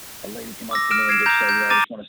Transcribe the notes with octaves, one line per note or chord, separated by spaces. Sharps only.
D6 E6 A#6
F6 A#6 D7 E7
G#6 C7 D7 E7
A#5 G6 A#6
G6
A#5 D6 A6 D#7